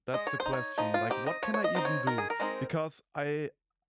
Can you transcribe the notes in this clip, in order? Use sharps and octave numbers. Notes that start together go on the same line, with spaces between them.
G#3 D#5
C#5
C5
D#4
C#5
F3 D#4
F4
C4 D#4 G4
D#5
F3 C#5
C#5
D#5
C4 D#4 C5
C#5
D#3 A#4
G#4
A#4
G#3 C4 D#4